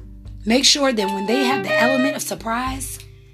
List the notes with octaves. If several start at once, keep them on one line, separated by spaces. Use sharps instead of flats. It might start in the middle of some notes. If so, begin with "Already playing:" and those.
A5
G4
D#5